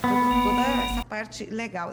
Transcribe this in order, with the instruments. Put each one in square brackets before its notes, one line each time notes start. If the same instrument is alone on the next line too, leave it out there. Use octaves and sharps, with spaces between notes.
[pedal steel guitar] B3
[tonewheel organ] G1 A#3